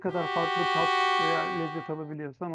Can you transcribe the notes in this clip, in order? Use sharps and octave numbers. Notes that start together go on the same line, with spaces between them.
F#4 G4